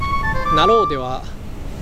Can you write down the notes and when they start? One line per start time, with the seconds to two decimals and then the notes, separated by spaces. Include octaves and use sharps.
0.01 C#6
0.12 C#6
0.23 A5
0.34 C5
0.45 D6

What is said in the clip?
なろうでは